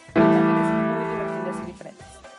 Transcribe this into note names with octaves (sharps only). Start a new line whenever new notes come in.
E3 G3 A3